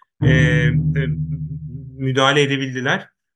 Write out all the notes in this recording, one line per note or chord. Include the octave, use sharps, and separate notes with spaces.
D#2 B2 D3 D#3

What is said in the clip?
e, e, müdahale edebildiler.